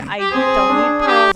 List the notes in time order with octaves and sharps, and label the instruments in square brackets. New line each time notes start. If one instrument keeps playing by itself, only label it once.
[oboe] G4
[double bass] C4 [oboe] G#4
[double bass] D4
[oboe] G#4
G4